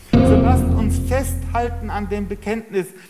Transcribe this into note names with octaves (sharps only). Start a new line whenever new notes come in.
E1 F2 C3 A#3